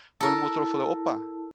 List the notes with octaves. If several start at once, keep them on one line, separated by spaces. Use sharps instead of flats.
E4 A4 A#4 A5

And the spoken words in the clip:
quando mostrou, falei, opa,